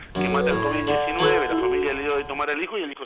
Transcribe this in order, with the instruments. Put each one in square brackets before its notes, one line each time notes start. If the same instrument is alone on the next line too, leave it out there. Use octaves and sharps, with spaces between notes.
[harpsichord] F#2 [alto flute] D4
[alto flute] A4
B4
[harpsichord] A2
[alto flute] D5
[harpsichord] D3 [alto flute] D5
[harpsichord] E3
[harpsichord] D3 [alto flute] A4
[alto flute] E4
F#4